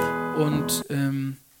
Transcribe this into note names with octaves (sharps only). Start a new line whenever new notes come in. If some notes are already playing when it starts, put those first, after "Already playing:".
Already playing: E2 B2 G#3 G#4 B4
E2 B2 G#3